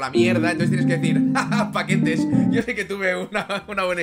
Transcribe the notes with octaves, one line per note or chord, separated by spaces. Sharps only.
A#2 G3 A#3 F4
D#4
D3 G3 A#3
C4
D#3 G3 A#3
D#3
G#3
D#3 G3 A#3
D4
D4
B2 F#3 A3 C4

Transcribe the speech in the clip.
la mierda, entonces tienes que decir, ¡Ja, paquetes, yo sé que tuve una, una buena